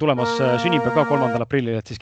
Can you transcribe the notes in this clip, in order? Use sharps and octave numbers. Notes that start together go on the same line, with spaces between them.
A#3 A#4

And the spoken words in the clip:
tulemas äh, sünnipäev ka kolmandal aprillil, et siis